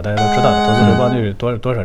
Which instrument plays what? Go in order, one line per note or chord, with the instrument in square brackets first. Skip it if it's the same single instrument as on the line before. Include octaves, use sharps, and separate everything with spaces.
[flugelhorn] G#3 [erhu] F#5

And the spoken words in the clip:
大家都知道的，投资回报率是多多少？